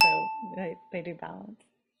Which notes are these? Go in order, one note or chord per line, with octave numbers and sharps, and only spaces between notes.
A5